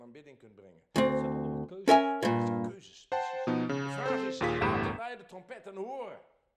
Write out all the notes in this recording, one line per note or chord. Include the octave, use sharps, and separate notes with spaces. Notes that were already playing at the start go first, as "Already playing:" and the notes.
D2 C4
C#4 A#4 E5 G#5
G2 A#2
C5 F#5 G5 A5
B2 F3 B3 D#4
C#3
C4 A4 C5
D#2 A#2 F4 G#4 B6
G1 E2 A2 G4 E7